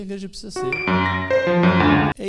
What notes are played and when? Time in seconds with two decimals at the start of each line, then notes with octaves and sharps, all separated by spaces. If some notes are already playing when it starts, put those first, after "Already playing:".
0.56 F#4
0.72 D7
0.87 F#2
1.06 A#6
1.30 C5
1.47 F3
1.63 F#2
1.80 D2
1.92 C#2